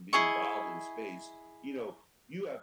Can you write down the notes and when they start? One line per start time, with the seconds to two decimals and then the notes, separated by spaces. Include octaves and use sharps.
0.13 E4 G#4 D#5 C#6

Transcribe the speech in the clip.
be involved in space, you know, you have